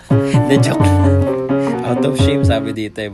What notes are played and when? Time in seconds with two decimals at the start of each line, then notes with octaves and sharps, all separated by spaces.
0.10 A2 C#3 C#4
0.34 A#2 D3 D4
0.50 C#4
0.56 A#2 D3 D4
0.65 E4
0.73 D#4
0.80 F#2 D3 D4
0.99 D4
1.03 C#3 C#4
1.21 C#4
1.26 C3 C4
1.49 C#3 C#4
1.67 A#3
1.73 B2 B3
1.86 B3
1.96 C3 C4
2.19 F2 C#3 C#4
2.43 F2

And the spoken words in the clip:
The joke lang. Out of shame, sabi dito eh.